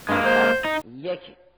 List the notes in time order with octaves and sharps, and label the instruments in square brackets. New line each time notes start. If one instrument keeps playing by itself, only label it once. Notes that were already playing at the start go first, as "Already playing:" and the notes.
[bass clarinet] G2 [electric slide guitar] G#3 A#3
[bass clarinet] C5
[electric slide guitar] D#4